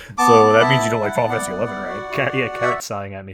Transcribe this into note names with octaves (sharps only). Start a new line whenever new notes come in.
B3 A5 D6
B3
E4 E5 A5
E4
E4 F#5
A5
B3
D5 F#5
B3
E4
F#4
F#4
F#4
F#4
E5